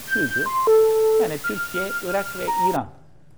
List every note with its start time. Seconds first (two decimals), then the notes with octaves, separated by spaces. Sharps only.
0.07 G6
0.46 C6
0.67 A4
1.44 F6
2.48 A#5